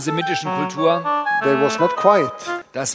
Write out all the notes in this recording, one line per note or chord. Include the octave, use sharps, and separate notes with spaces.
A4
G5
F#3
C#5
D4
G#5
A3
B4
D#5
F4